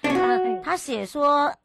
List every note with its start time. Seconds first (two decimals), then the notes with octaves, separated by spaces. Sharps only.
0.04 D4
0.10 C#4
0.15 F#4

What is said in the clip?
嗯、呃，他写说。